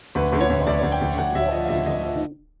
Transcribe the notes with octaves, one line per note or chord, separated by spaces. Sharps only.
D2 B4
D2
C#5
D2
D2 D5
D2
G5
D2
D2 F#5
D2 E5
F3 D#5
F5
D2 E5
D2 D#5
F3 E5